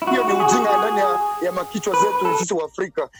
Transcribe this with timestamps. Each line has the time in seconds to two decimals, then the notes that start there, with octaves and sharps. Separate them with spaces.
0.02 E4
0.07 F#4
0.28 F#4
0.40 G#4
0.49 F#4
0.69 G#4
1.94 B4
2.25 A4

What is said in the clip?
Hiyo ni ujinga ndani ya, ya makichwa zetu sisi wa Afrika.